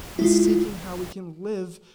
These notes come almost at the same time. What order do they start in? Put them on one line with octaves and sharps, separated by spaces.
E4 G#3 F4